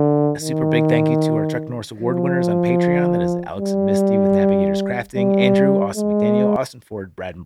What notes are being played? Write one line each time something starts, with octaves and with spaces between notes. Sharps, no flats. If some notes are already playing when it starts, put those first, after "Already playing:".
Already playing: D3
D#3
F3
G3
G3
G#3